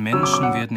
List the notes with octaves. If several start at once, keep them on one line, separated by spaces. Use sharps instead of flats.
E2 C#3 F#3 C#4 E6
D6
D6
F#5